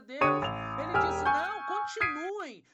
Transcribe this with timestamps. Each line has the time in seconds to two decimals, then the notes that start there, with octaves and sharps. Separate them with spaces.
0.21 D3 G4 C#5 C#6 D#6 D#7
0.42 A1 F7
0.94 E1 G4 G5 G#5 E6 F6
1.26 G#5 C#6 G6
2.00 D#6 G#6 B6 C7 D7 D#7